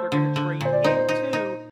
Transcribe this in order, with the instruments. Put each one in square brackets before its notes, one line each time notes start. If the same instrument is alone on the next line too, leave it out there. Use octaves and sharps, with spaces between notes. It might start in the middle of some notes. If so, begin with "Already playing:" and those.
Already playing: [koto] A3 [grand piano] C5
[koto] D3
D3
[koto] A#2 [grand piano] C5
[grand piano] D5
[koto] D#4 [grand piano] C5
[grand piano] C5
[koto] D#4
D#4